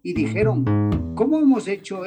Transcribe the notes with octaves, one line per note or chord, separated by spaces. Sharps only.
A2
B2
G#2
E2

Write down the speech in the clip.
y dijeron, ¿Cómo hemos hecho